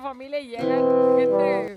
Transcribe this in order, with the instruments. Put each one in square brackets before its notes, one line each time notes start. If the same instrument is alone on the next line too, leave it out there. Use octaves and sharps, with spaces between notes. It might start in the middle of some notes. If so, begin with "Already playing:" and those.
[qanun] B2 E3 [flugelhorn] C4
[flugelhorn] G3